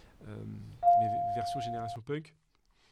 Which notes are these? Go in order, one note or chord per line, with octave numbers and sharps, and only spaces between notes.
F5